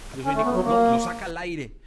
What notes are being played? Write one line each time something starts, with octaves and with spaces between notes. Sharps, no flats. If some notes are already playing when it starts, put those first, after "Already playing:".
C#4
A3
B3
F#3
A#3